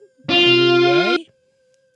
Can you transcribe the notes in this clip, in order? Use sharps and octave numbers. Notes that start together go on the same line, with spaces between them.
F4